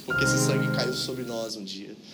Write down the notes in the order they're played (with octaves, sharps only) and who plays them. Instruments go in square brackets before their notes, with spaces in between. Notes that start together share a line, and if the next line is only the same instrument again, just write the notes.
[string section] C2 C3 D#3 G#3 C4 [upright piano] F6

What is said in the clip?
Porque esse sangue caiu sobre nós um dia.